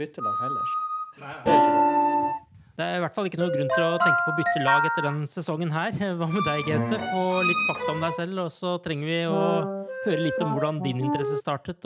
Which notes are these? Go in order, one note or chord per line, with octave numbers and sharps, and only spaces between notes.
D#6
C#3 D4 F4 A5
C5
E5 C6 G6
F5 C6 E6 F6
F5 A#6
A#5 C#6 F6 G6 A#6
D6
A#2
F#5
D#6
B4
G3
G3
C5
A3
D#5
F#3
D4
G#4